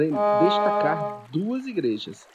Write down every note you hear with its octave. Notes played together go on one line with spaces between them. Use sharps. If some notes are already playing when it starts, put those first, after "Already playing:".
G#3 D#5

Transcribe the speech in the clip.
destacar duas igrejas.